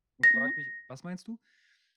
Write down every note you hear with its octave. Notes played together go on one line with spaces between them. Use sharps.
A#6